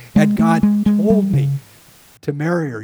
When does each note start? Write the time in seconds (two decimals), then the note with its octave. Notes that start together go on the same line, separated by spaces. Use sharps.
0.16 G#3
0.39 A3
0.63 G#3
0.86 G#3
1.10 G3
1.33 C#3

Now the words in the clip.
Had God told me to marry her?